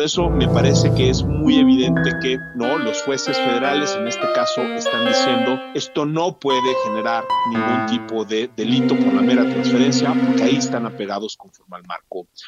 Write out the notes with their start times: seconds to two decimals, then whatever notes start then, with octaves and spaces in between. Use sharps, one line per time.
0.13 A#1 F2 D3 E3 F3
0.96 C2 F#2
1.46 C4
1.83 E3
1.97 G#6
2.63 D4
2.85 A#4
3.26 C4
3.64 G3
4.06 F4
4.21 D#5
4.57 A#3
4.86 C#5
5.05 C4
6.50 B5
6.68 C5
7.30 B5
7.55 A2
8.58 C3 B3 C4 A#4 F5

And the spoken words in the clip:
eso me parece que es muy evidente que no los jueces federales, en este caso, están diciendo esto no puede generar ningún tipo de delito por la mera transferencia, porque ahí están apegados conforme al marco